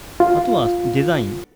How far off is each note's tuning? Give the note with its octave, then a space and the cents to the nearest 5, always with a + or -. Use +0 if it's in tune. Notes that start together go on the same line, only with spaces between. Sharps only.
F4 +5